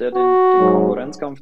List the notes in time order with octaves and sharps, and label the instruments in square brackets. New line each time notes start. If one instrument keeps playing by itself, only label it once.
[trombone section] F#4
G#2 F#3